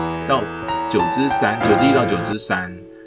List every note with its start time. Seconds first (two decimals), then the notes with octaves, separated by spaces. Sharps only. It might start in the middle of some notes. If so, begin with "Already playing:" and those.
Already playing: E2 E3 A#5
0.68 A#5
0.99 A5
1.31 G5
1.60 A1 A2 F3 F5
1.70 G5
1.78 F5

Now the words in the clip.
到九之三，九之一到九之三，